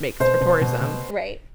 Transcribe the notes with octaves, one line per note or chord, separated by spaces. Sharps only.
B2 C5
B2
B2
B2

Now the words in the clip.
makes for tourism, Right.